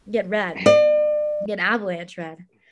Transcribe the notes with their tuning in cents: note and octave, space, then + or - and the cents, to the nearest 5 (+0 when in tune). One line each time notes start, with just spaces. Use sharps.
D5 +40